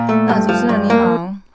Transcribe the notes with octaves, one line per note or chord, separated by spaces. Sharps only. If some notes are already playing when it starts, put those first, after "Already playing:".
Already playing: A#2
A3
G2
F3
G2
A#3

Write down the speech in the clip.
啊，主持人你好。